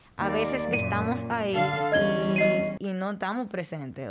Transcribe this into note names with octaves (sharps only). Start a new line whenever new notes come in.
D#2 A#3 D5
F#2 A#2 D#7
D3 A4 F5
E2 G3 C#4 D#5 G#6 G7
D#5 C7 D#7